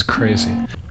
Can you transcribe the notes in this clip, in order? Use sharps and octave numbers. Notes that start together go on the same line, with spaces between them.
A#3 C#4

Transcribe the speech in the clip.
crazy.